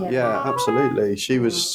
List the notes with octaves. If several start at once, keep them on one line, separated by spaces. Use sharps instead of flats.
G4
C#4
C#5
B4
G#4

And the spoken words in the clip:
Yeah. Yeah. absolutely. She was.